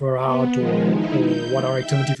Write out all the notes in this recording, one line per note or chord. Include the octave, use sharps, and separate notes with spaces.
B3
D#3 F3 G#3
D#4 E4
G6
E5 G5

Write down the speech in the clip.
we are out or or what our activity for